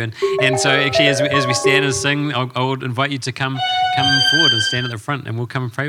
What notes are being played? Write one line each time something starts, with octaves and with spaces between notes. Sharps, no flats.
G4
D#5
G5
A#4
C5
E5
C#5
D5
C#6
D4
G4
F#5
G6